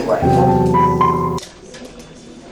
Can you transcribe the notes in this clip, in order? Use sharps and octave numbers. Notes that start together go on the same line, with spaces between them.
E2 C3 F#3 G5
A5
B5
C6